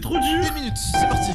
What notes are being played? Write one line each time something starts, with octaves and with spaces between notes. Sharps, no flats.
G5
G5
F#5